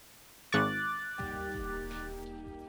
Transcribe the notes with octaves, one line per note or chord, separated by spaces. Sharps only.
G#1 C#6 D6 F#6 A6